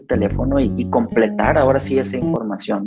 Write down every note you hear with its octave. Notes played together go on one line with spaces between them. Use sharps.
F#2
F#1
F#2
G#3
G1
G2
E3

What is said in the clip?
teléfono y, completar ahora sí esa información,